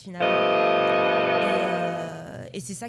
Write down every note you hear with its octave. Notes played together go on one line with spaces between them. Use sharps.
G2 F3 A3 B3 D#5